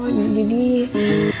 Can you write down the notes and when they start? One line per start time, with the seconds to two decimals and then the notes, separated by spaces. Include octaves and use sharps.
0.06 C#4
0.94 G#3
1.09 D#3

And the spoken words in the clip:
Jadi